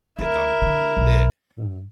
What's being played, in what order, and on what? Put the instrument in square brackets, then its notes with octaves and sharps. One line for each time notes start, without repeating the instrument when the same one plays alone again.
[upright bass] D2 [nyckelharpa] E4 A#4
[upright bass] D3
B1